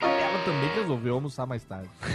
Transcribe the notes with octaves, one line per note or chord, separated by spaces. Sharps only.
C#4 F4 A#4 C#5 D#5